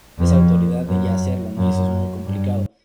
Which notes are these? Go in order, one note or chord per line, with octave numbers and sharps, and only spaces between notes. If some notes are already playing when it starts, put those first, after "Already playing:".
F2
F#2
F#2
G2